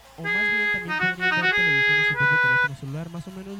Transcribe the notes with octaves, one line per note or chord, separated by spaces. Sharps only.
G#4
D#4
F#4
F#4
D#4
F#4
G#4
B4